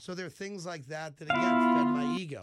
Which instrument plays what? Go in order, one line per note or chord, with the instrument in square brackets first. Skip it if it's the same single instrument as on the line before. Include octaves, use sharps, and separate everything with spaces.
[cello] B3 F4 [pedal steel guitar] E4 F5